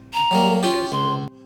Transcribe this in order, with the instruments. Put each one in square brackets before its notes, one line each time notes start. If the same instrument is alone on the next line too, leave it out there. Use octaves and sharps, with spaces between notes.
[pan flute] A#5
[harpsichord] F#3 G3 A#3
[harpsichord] C#4 G4 [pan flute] F4
[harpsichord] C#2 [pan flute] C6